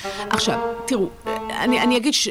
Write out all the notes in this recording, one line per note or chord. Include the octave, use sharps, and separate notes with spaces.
G3
G#3
A3
A#3
A3
A3